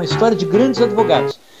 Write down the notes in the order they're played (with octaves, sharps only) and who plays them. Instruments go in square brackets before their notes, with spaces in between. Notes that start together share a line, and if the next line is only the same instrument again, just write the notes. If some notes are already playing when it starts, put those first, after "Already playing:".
Already playing: [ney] G4
[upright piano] D2 D3
B2
[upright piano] B2 [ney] A#4
[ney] G#4
[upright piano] B2
C#3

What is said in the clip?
a história de grandes advogados